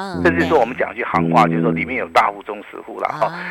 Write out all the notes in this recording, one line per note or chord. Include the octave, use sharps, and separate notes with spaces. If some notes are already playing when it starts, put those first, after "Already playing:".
F2
E2